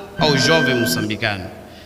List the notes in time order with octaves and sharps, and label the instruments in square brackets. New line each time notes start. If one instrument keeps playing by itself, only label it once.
[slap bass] E3 B3 [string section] G6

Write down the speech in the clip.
ao jovem moçambicano.